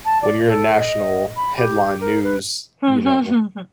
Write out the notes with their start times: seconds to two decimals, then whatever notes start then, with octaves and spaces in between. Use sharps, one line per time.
0.05 A5
0.22 D5
0.48 A4
0.78 D#5
1.36 B5
1.57 G4
2.01 A#4
2.24 B4